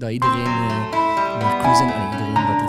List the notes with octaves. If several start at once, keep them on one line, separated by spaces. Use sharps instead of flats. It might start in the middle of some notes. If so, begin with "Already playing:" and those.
C4 C6
F#3
A3
E4
G3
B3
E4 G#5
A3
C#4
D3 A#5